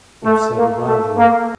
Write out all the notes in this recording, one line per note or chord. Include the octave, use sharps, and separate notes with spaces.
A3
A#3
A3
A#3